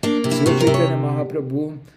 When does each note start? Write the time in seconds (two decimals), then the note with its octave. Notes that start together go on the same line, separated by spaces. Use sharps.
0.03 A#3 D4
0.24 C3
0.31 E4
0.46 C3 F#4
0.60 A#4
0.67 C3
0.74 C#5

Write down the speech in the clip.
o Senhor Chaitanya Mahaprabhu,